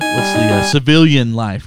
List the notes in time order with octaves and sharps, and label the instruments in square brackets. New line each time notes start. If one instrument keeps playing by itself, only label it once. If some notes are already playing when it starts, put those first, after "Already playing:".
[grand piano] D#4 [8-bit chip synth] G#5
[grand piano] G3
D#4
G3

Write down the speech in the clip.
What's the uh, civilian life?